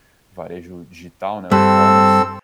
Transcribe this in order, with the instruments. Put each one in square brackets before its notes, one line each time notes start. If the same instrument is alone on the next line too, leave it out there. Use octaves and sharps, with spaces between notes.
[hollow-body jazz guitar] G2 [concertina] C4 A4 E6